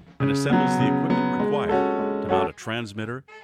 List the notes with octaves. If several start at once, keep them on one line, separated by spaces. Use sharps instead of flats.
C#3
F#3 B3
C#3
F#3 B3
G#3
C#4 F#4 A4
G#3
C#4 F#4 A4